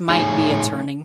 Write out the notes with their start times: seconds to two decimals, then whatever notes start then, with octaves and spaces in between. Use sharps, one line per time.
0.10 A2 D#4 G#4 C#5 G#5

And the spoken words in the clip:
might be a turning